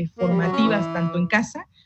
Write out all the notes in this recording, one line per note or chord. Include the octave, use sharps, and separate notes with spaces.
A#3
G3
F#3
C#4
E3